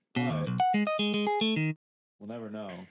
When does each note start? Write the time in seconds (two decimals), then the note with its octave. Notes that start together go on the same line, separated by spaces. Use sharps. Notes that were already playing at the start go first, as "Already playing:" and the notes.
0.16 B2
0.30 D#2
0.47 B1
0.60 F#5
0.74 G#3
0.87 D#5
0.99 G#3
1.14 G#3
1.27 G#4
1.41 A3
1.56 D#3